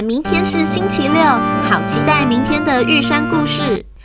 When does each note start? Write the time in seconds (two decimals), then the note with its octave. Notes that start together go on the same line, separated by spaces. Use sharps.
0.25 G2 G3
0.53 G3
0.67 A2
0.81 G3
1.09 A#2 D4
1.36 G3
1.51 A2
1.65 G3
1.92 G2 D3
2.20 A3
2.35 A2
2.48 F4
2.76 A#2 F4
3.04 F4
3.32 D3
3.59 G3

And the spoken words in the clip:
明天是星期六，好期待明天的玉山故事。”